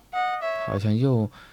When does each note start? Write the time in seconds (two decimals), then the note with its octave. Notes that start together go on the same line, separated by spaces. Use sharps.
0.14 D#5 F#5
0.42 C#5 E5